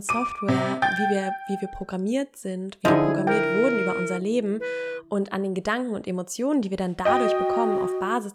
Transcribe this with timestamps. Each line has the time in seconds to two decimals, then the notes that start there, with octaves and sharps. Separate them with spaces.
0.09 D6 D#7
0.48 C3
0.82 G5 G6 A6
2.85 D3 F3 D#4 E4 G#4 D#5 G#6 D#7
3.27 A#4 G5
4.60 B4
7.05 F#4 D#5 G5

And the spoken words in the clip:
Software, wie wir, wie wir programmiert sind, wie wir programmiert wurden über unser Leben und an den Gedanken und Emotionen, die wir dann dadurch bekommen auf Basis